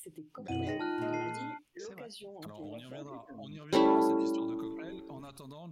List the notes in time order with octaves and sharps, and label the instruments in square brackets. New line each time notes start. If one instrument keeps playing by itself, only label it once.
[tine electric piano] F#2 C4 F#5 [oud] B2 [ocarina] E4 [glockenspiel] D#7 F#7
[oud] G#3 C#4 [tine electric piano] D#4 G5 A#6 [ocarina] G#4
[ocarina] F4 [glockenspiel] A5 F6 F#6
[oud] A#2 G#3
[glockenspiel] A5 C7
[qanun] G3 A3 C#4 E4